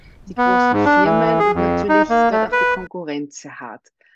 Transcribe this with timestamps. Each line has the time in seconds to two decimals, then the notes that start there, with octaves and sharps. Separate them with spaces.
0.38 B3
0.73 G#2
0.85 D4
1.04 E3
1.39 G#4
1.55 F2
1.89 D#4
2.10 A#3
2.32 A3
2.52 B4